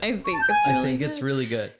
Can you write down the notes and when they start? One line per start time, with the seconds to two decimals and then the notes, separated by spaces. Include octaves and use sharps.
0.25 C#6
0.33 A5
0.41 G6
0.50 G#5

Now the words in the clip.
I think it's I really think it's really good.